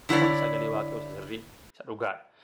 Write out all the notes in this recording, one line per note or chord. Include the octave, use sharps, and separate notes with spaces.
D3 E4 F#4 C#5 D5